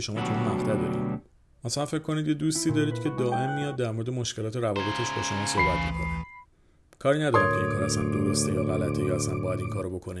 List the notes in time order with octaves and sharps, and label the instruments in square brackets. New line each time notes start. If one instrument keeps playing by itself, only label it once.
[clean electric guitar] D2 B2 F#3 G3 F#5
[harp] E4
A#2
B4
F#4
G#3
G5
F#6
F#4
[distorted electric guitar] C#3 C5 [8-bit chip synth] A#5 G#6
[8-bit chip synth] A1 D2 E3 [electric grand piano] B5 C7
[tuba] D2 [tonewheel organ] A2 D6 [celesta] A#4 D#6 G#6 [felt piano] C#5 C6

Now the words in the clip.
شما تو اون مقطع دارین. مثلا فکر کنید یه دوستی دارید که دائم میاد در مورد مشکلات روابطش با شما صحبت می‌کنه. کاری ندارم که این کار اصلا درسته یا غلطه یا اصلا باید این کارو بکنه